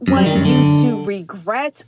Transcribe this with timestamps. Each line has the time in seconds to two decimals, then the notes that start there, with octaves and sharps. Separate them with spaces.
0.08 F#2
0.17 G3
0.26 D#3
0.36 F#2
0.45 D3